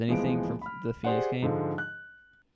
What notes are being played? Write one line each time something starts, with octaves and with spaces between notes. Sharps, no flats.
D1 E3 F3 G#3 B3 D7
B5 F6
G4 G#4 C5 D5 F#5
G#2 D3 F3 G#3
F#6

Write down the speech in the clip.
Anything from the Phoenix game?